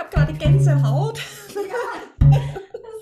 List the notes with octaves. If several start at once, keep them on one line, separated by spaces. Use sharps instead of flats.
D#3
C#3
C#3